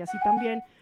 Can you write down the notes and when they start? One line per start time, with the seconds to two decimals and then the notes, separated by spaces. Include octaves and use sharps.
0.08 F#5
0.22 G#5
0.36 F#5